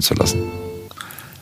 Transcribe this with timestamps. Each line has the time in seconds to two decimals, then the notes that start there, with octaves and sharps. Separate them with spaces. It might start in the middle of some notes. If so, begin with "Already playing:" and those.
0.21 G1 F2 A4